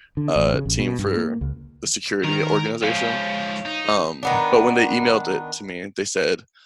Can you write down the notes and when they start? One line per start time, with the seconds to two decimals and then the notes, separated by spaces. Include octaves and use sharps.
0.17 D3
0.36 A1
0.54 C#3
0.65 A1
0.79 B2
0.99 G2
1.17 A#3
1.41 C#2
2.24 D#3 A#4 A#5
2.83 G#2 F3 C#5 F5
3.65 D#4
4.23 D#3 B3 D4